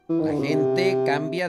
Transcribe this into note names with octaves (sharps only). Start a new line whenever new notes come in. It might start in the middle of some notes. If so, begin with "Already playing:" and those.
E3
D#3
D3
C#3
C3